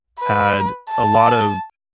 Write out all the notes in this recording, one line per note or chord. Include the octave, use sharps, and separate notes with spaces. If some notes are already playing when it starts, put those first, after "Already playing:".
B4
A5